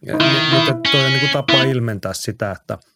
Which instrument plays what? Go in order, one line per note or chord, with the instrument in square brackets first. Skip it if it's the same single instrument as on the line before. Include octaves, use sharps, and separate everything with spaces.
[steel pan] D#4
[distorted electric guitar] D#3 [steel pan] E4
[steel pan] E4
[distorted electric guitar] C#4
[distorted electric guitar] B3 [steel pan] E4